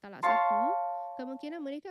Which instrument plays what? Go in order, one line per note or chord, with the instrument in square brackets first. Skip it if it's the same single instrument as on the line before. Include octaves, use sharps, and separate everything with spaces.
[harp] C#5 F5 A5 C6